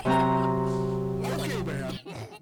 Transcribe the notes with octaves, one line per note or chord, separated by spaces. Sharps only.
C3 F#3 C4 A#5